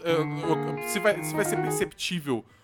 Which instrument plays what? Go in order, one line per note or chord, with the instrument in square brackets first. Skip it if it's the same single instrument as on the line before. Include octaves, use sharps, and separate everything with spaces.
[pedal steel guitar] D3
[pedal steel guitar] A#3 [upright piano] G#4
[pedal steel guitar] F4
D#3
[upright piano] D#4
[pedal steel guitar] D#3 [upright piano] F4
[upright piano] F#4
G#4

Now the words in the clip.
Se, vai, se vai ser perceptível